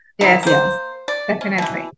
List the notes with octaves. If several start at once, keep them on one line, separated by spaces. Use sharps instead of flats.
D#3 C4 D#4 E4
A#3 C5
D5
C#4
B2 E3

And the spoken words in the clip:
yes, yes, definitely.